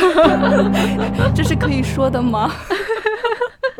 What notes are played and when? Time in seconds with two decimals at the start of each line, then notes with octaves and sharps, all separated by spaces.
0.23 A1 E3 G3 B3 C4
1.18 D#2 A2 C3 D#3 G#3 C4